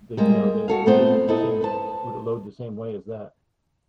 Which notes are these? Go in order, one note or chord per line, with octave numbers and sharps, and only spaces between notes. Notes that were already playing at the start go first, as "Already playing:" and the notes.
G3 G#3 A#3
F#4 A4 F5
A#2 A3 B3 C4 C5
D#4 E4 A4 D#5
B4 C5 A5